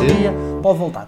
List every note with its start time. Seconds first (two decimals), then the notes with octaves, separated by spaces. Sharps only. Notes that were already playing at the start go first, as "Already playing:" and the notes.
Already playing: D2 D3
0.09 G3